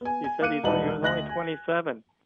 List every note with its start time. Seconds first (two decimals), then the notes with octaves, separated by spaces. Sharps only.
0.01 B3 G#5
0.24 G#5
0.41 A#3 F5 D6 F#6 C#7 D#7
0.63 E1 C2 D#4 B4 A5 F#7
1.02 D2 D#5 F#6 A#6 F#7
1.29 G#5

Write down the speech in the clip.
He said he's only, he was only 27.